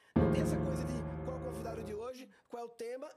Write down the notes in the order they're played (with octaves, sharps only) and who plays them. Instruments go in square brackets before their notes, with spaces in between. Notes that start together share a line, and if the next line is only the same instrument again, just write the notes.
[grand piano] A1 D#2 A2 D#3 F3 G#3